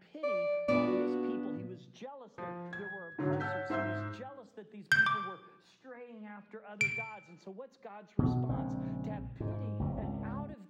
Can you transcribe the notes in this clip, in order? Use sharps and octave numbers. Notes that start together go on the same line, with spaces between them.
D5
A#2 B3 D4 D5
F#4
F3
G#6
G#2 D3 F#3
C#5 F#5 A5 E6 G6 B6
G#2 C5 E5 C6 E6 G6
G6
D6
D7
B2
A#1 C#3 G#3 C4
G#2
F1 C#2
G#1 C#2